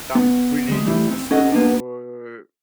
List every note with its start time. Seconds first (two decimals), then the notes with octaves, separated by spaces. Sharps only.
0.15 B3
0.69 D2 G#3
0.85 E3 G3 A3 E4
1.10 C4
1.31 C#4 A4 D#5 F#5
1.52 A#3 B3 D4